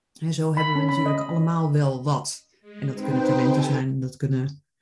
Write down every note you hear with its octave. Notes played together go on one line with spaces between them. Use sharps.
B5
C#4
B5
D#5
G#3
C4 D#4 B4 C5 G5
G4 A4 G5 G#5